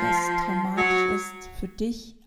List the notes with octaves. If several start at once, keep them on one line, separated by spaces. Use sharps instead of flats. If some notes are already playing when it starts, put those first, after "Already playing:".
Already playing: F3
F#3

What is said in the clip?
was traumatisch ist für dich,